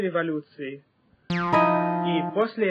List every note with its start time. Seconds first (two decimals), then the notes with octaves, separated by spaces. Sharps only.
1.30 F3
1.53 D#4 E4 D#5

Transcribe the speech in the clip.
революции и после